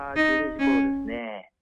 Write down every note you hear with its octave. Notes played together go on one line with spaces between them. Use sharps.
D#4
C#4